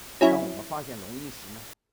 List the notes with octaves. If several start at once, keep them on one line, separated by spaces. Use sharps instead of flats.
F#3 C#4 E4